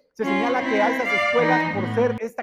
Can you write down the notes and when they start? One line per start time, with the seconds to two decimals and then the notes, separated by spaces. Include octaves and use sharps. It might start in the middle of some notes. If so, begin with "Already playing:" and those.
0.23 C#4 F4
0.59 C4 E4
1.03 D5 F5
1.37 E3 D#4
1.72 A2 B3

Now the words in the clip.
se señala que a esas escuelas, por ser esta